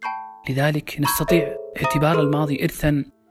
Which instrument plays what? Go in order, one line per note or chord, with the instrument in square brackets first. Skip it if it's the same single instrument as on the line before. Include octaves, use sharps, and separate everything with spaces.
[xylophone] G5 A5 B5 C#6 G6 C7
A#5 B5 C#6 E6 G6 G#6
G#4 A4 C5 C#5 E5
C5 E5 A#5 D#6 A#6
G#4 A4 B4 C6 F6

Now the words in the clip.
لذلك نستطيع اعتبار الماضي إرثا